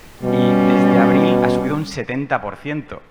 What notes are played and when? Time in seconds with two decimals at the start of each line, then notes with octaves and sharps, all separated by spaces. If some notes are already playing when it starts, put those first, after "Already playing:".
0.23 B2 G3 C#4